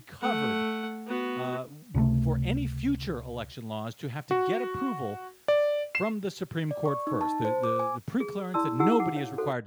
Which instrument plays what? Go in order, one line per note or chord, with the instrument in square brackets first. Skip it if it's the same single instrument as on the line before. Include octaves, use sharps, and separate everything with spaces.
[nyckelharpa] A3 F#5
B3 F#4
[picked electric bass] C#2 C3 D#3 A3
[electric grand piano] F#4
D5
C7 E7
[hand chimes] D5
C#6
D#4
A5
C5
D6
G#5
[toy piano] G#4
E4 D5 A5 C6 E6
D#4 E4 F#4 G#4 F#5 E6
F#5 D6
C#5 F5
F#4 A4 C5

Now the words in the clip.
covered uh, for any future election laws to have to get approval from the Supreme Court first. The, the, the pre-clearance that nobody is required